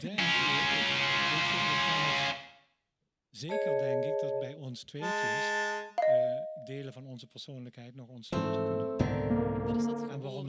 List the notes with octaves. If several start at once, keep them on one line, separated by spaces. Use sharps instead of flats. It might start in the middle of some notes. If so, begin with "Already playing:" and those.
C#4 F4
G#4 C#5 D#5 A5
G#3 A5
D#5 F5
G#2 E3 F3 A3 C4
C2 G#2 D3 D#3 B3
A#3